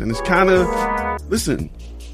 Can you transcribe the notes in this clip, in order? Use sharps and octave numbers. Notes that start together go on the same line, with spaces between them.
F4 G4 G#4 B4 C#5
G#3 A#3 B3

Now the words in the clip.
And it's kind of, listen,